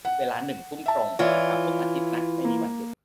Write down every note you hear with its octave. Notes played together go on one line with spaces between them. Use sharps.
F#5
E5 A5
E3 F4 C#5 D5 E5
A#3